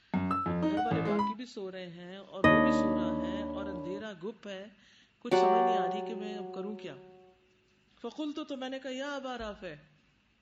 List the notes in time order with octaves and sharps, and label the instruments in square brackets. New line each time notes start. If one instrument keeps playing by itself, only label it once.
[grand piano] F#2
E6
F2
D#4
F#5
A1
G#3
B5
[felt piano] D#2 [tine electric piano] D4 C#5 B5 [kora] D#5
[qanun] F#3 G4 D5 F#5